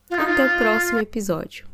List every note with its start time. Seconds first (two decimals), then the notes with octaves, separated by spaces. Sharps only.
0.10 F4
0.18 D#4
0.27 F4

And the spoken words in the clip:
Até o próximo episódio.